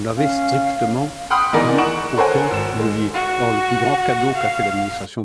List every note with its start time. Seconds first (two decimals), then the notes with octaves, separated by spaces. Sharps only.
0.17 C#4 F5
1.30 F#5 G5 B5 C6 D#6 F6
1.53 E3 B3 D#4 G#4 A#4 D5
1.78 F#5 C#6 D7 E7 F#7
2.16 A4 A#4 C5 C#5 F#5 G#5
2.51 G#1 E7
2.79 G#3
3.14 F#4
4.36 F5